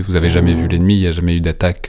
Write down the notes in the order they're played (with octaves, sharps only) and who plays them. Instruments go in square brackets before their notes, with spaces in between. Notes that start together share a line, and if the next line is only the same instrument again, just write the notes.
[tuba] E2 [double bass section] B2